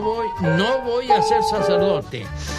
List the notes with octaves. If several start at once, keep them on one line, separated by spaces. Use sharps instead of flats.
A#5
A#4 C5 C#5 G5
A4 G#5 A5
G4 G#4 B4 D5